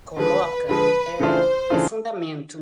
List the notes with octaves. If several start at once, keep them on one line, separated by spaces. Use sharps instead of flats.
D3 F3 G#3 B4
D3 F3 G#3 B4
C#3 E3 A3 D4 F4 C5
C#3 E3 A3 D4 F4